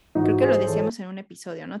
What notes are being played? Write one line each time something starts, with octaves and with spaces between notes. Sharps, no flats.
G#2 E3 D#4 F#4
G#4 C5
E3 A4 C#5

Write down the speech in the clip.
Creo que lo decíamos en un episodio, ¿no?